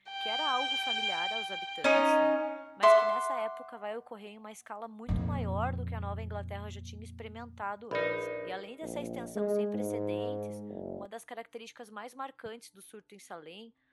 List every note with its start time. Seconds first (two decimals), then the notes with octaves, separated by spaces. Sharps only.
0.12 G5
1.84 C#4 D#4
2.83 E5 F#5 C6 D6
5.09 F2 A#2
7.91 A#1 D#4 B4 D5 B5
8.82 A#1
9.36 G#3
9.74 G#2
10.69 F#1